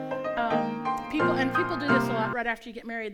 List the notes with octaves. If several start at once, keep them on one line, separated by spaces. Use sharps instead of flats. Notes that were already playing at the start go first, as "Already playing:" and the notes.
Already playing: D#3 C4
C5
D#5
F5
D#3 A#3 D#5 G5
G5 C6
A#2 F3 C4 C6 F6
D#6 G6
C3 G3 A#3 C6 F6